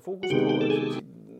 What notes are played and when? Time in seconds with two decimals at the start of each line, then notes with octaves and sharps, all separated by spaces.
0.23 F#4
0.30 C3 D#3 G#3 B3 D#4 G4
0.49 G4
0.61 A4
0.70 G#4